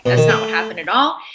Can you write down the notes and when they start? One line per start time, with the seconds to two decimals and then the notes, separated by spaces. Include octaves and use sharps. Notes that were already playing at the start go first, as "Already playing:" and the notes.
0.06 B2
0.17 D#3
0.29 A3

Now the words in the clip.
That's not what happened at all.